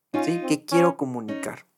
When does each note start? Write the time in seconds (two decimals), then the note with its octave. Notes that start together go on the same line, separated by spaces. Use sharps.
0.14 C#4 D#4 F4
0.43 C4
0.72 C#4
1.28 C#4 D#4